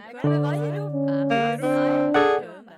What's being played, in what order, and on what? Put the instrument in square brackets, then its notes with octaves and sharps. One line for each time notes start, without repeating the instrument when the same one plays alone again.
[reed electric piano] D3 D5
[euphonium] C#4
[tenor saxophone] A#3
[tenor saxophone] C4 [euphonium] D4
[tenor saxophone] G#4 [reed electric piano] A4 D5 F#5